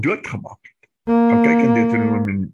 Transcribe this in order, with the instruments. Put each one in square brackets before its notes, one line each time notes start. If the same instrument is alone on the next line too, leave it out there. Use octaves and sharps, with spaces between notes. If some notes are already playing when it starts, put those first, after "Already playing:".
[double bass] A#3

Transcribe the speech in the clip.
doodgemaak. Gaan kyk in Deuteronomium